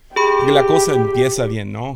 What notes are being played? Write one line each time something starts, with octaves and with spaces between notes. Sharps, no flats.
G4 G#4 B5